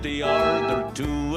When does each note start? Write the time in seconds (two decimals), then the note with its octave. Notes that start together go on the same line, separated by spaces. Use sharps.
0.24 A#3 G4 E5 G#5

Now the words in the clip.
the order to